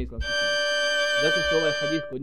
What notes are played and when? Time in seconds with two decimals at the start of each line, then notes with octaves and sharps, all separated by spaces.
0.24 D5 G6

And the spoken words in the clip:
islamskih učenjaka. Zato što ovaj hadith kod